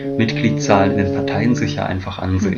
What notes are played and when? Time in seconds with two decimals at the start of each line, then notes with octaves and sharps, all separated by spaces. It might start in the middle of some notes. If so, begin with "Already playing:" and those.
Already playing: C#3
0.26 D3
0.62 C#3
1.33 D3